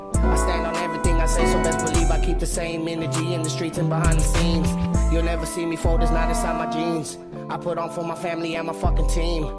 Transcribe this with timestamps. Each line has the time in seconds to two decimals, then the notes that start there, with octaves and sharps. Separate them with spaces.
0.23 A3 C4 C#4 D#4 F#4 B4 F5
1.39 G1 A2 D3 C4 C#4 F#4 C#7
2.01 G5
3.02 C3
3.77 D#3
4.38 F3
5.97 A#3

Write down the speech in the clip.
I stand on everything I say, so best believe I keep the same energy in the streets and behind the scenes. You'll never see me fold, it's not inside my jeans. I put on for my family and my fucking team.